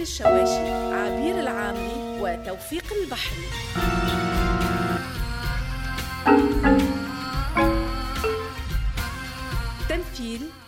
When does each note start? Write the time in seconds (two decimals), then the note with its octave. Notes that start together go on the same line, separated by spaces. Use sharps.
0.25 A#3 F#4 E5 F#5
3.75 A#2 F3 F#3 E4 F4
6.26 B3 C#4 D4 G#4 A#4 B4
6.64 G3 C4 C#4 A#4 C5
7.56 A3 E4 C#5 G#5
8.24 A4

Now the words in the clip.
الشواشي عبير العامري وتوفيق البحري. تمثيل